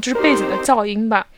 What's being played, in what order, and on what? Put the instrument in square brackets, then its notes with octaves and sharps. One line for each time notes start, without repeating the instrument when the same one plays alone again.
[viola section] C4 D#4 G4 C5 [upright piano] A#4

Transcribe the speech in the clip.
就是背景的噪音吧。